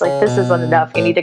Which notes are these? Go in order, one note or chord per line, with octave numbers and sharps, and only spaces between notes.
C#3
B2
A2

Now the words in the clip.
like, "This isn't enough. You need to